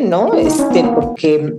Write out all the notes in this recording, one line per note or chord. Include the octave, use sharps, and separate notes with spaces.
E4
D#4
C#4
B3
A#3